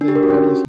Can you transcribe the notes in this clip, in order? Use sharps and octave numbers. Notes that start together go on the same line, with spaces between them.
D4
G4
A#4
F#4
C#4